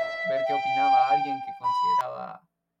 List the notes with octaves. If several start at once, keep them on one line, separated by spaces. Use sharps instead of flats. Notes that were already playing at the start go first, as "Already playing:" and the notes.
Already playing: E5
E5
G5
B5